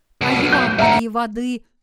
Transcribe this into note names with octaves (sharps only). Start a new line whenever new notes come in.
C#2 B2
B1 F#2
G6
G#2 D3 E5 A#5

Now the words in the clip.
о Евангелии воды